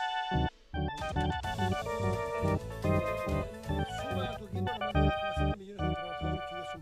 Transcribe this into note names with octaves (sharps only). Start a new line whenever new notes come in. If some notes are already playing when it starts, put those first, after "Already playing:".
Already playing: F#5 A5
D2 C3 D#3 F#3
D#2 D3 F#3 G5
A5
D#5 G5
D#2 D3 F#3 F#5 A5
G5
F#5 A5
F#5 A5
G2 F#3 F#5 A5
D5 F#5
A#4 D5
G2 F#3
F#2 D#3 G3
F#2 D#3 G3 C5 D#5
D#2 D3 G3
D#2 D3 G3 A5
G5
F#5
D#5 G5
G2 F#3
G2 F#3
F#5 A5
D5 F#5
D2 D3 G3 D#5 G5
D2 D3 G3
D#2 D#3 F#3 D5 F#5
D#2 D#3 F#3